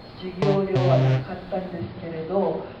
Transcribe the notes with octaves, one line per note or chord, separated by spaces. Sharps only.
D3
C3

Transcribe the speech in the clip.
授業料はなかったんですけれど